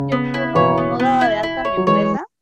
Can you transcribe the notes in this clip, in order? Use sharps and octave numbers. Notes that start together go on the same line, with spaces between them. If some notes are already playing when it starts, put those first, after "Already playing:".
Already playing: C#3
B3
E4
B2 E3 C#5
B3
B3
E4
E4
C#5
F#3
E3 G#3 C#5